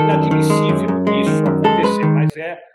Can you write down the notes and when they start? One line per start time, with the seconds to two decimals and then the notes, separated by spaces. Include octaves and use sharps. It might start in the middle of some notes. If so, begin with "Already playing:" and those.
Already playing: D#3 A4
0.11 F#2
0.31 D#3
0.50 G#3
0.69 F#2
0.88 F#2
1.07 G#3
1.27 D#3
1.46 F#2
1.64 G#3 A4
1.83 G#3 B4
2.03 D#3